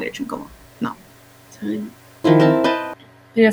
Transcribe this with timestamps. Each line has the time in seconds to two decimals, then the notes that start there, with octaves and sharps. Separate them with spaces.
2.24 D#3 F3 E4 F4
2.40 C4 A#4 E5 A5
2.64 B4 D#5 G5 A5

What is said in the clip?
Direction, como, no. Sí. Pero